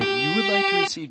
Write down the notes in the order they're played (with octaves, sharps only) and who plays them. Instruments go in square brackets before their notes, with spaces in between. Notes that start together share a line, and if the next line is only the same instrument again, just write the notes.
[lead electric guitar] G4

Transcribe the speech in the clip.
if you would like to receive